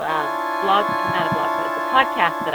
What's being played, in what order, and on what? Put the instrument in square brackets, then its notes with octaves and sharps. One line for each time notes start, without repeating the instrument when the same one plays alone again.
[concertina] D4 E4 F4 C#5 G#5 A5